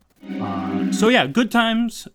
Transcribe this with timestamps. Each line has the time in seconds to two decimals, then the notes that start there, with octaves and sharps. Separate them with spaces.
0.17 F#3 G3 C4 C#4 D#4 F#5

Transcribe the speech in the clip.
Uh, so yeah, good times.